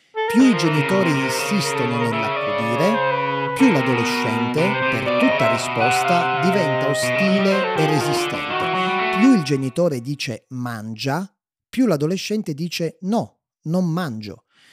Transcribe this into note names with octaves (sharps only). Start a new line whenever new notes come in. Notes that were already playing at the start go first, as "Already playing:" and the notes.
A4
A#4
G#3
F3 A#4
E3 A#4
C#3
B2
C3
C3
C#3
A#4
A4
A#4
C#3 E5
D5
D5
C#5
C5
B4
D3 A#4
C3
B2
C3 B4
C5
C3
B2 D5
C3 D#5
C#3
C3 E5
B2
C3 F#5
F5
F#5
F5
D#5
B2
C#3
F#3
G3
F#3 C5
A4
F3 G4
G#4
D#3 F4
D3
D3
D#3 F#4
E3
F#3
G3
A3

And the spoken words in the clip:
Più i genitori insistono nell'accudire, più l'adolescente, per tutta risposta, diventa ostile e resistente. Più il genitore dice mangia, più l'adolescente dice no, non mangio.